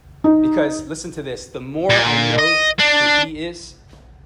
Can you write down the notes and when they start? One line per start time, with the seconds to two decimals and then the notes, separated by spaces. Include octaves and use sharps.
0.24 D#4
1.90 A#2
2.39 D#5
2.79 D4